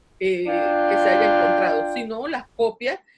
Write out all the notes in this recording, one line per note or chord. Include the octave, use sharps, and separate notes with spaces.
D4 F4 G5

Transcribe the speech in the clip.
eh, que se haya encontrado, sino las copias